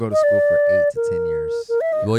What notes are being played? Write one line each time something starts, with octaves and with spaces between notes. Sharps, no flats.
D#5
D5
A#4
A#4
E5
D#5